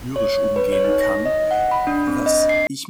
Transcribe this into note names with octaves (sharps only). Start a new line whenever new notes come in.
C#5
B4
C#5
D#4
A#6
D#5
F#5
B5
D4
C4
D#5
C7